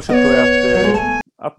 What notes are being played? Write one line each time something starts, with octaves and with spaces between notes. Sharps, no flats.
B3 C#5 D#5
F#3
G#3
A3 G#5 A5